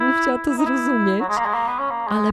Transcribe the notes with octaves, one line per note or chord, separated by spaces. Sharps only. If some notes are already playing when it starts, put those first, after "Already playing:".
Already playing: E4
E4
D#4
E4
F#3
G#3
A#3
G#3
A#3
B3
C#4
A#3
G#3